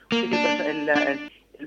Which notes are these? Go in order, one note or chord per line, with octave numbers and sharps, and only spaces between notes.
A#3
D4
D4